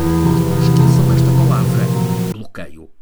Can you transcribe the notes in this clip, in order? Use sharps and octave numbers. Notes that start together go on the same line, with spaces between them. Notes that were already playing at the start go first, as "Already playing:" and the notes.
Already playing: E2 A3
C3 F3 A3
E2
C3 F3 A3
E2
C3 F3 A3
A#2
F#3 A#3